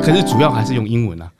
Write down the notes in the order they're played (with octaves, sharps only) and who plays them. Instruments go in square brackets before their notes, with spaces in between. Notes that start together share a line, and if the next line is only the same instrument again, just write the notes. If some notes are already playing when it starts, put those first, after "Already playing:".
Already playing: [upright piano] C3 E3 G3 D4 E5
G5
A5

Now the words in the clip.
可是主要还是用英文啊。